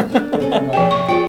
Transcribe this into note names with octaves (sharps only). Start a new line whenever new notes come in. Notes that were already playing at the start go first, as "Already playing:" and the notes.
A#3 D4
C4 C#4 A4
F3 D#4 G#4 G5
C3 C#6
F4 G#4 D5 G5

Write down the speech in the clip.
tylko majątek.